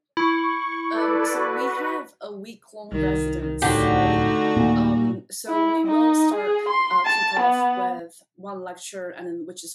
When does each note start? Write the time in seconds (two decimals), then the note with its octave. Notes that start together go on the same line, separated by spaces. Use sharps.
0.17 E4 C#6
0.93 A4 B4 D5
1.32 F#4 B4
2.92 C2 D#3
3.62 D1 D3 A3 D#4 F#4 G4
4.56 D#2 A#2
5.48 E4
5.87 D#4
6.34 G#4
6.69 C6
7.05 A5
7.40 B3